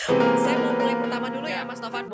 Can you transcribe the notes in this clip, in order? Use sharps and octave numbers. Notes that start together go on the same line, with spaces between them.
C3 E3 G#3 B3 C4 B4
A#3 A#4
B3 B4
A#3 A#4
B4
A#3 A#4
A#3 A#4
G4